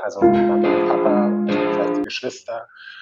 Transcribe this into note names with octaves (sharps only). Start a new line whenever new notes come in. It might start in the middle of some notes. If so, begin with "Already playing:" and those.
G#3 F4
D4 G#4 C5
G#3
D4 G#4 C5